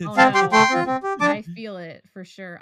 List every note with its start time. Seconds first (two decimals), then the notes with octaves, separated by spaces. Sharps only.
0.17 C4 F5 A5
0.34 G4 G5 C6
0.52 A3 G5 C6
0.70 C4 F4
0.87 C4
1.03 G4
1.20 D4 A5 D6